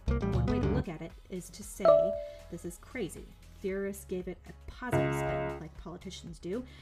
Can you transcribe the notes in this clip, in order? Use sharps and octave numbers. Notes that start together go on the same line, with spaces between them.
C2 A#3
A1 G3
C#2 A#2
F#1 F#2 B3
C#2 F#2 D3
D5 E5
C#2